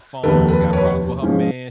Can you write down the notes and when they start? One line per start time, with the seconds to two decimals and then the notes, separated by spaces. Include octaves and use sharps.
0.23 F1 D#2 D#3 A4 B4
0.48 A4 B4
0.73 B4 C#5
1.22 G#2 F3 G#3 C#4